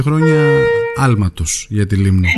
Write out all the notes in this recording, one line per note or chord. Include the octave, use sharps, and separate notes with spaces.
A#4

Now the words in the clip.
χρόνια άλματος για τη Λίμνη.